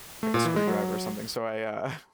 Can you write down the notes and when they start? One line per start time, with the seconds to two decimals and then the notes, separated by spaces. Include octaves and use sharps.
0.23 A3
0.34 A#2
0.45 E3
0.56 G#3
0.67 F#3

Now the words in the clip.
like a screwdriver or something. So I uh,